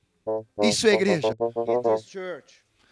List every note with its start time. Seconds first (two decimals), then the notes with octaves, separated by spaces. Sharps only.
0.27 A2
0.59 G#2
0.91 A2
1.08 G#2
1.23 A2
1.41 A#2
1.56 A#2
1.68 A#2
1.73 B2
1.85 A#2
1.89 A2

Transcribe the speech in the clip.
Isso é igreja. It is church.